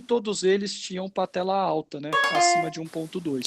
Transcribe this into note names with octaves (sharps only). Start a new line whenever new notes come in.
C#5
C#5
F4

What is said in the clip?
todos eles tinham patela alta, né, acima de 1.2.